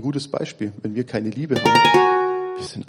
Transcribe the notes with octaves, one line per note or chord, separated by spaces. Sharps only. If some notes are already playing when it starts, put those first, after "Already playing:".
D5
A#4
A#5
G#5
F#4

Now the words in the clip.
gutes Beispiel, wenn wir keine Liebe haben, wir sind